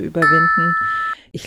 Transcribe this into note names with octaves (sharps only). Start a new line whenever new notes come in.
E6 A6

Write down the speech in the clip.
überwinden. Ich